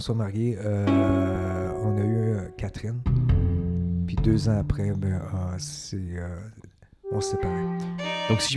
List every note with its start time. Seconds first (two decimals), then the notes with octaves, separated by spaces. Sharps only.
0.87 C#4 E4 F#4 C#5 C#6
3.06 D#2 B2
3.29 F2
4.17 D3
7.03 G4
7.39 F3
7.98 D#4 D5 D7